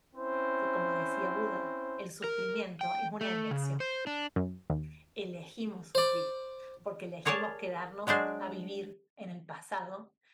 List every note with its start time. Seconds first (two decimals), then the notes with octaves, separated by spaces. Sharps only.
0.14 C4 C#4 E4 C5
2.24 A#4
2.81 G5
3.21 A3
3.51 C#3
3.80 C5
4.07 D4
4.36 F#2
4.70 D#2
5.95 C5 D5
7.25 G#4 A#4 C#5 D5 G#5 A5
8.07 F#3 G#3 D4 C5